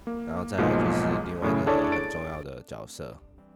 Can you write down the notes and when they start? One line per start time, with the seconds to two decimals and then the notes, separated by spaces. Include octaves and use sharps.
0.07 A#3
0.58 B1 G#2 B2 F3 G#3 A#3
1.42 F#2 A2 C#3
1.66 D4 E4 G#4 A4 C#5 D5
1.92 A6 D7